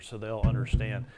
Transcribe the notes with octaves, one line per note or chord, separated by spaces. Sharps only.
B2 D#3
B2